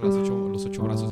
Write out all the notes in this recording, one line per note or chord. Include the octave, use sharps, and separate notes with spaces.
G3
A2